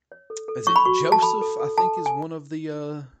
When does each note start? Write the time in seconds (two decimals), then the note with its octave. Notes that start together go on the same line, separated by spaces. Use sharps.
0.12 C#5
0.30 A4
0.48 A4
0.67 C#5 C#6
0.76 B5
0.85 F#4 C#6
1.04 A4
1.12 A5
1.22 A4 B5
1.42 A4
1.60 A4
1.78 A4 A5
1.97 A4
2.06 G#5